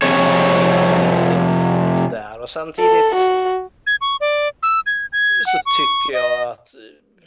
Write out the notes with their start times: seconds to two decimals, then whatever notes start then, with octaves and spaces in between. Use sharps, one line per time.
0.02 F2 C3 G#4 C#5
2.80 A4
3.15 F#4
3.87 G#6
4.01 C#6
4.21 D5
4.63 E6
4.86 G#6
5.13 G#6
5.46 F#5
5.66 C#6
6.13 D#5